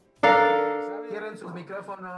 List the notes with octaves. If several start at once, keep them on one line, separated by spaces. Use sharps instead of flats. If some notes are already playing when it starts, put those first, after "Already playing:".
D4 A4 A#4 F5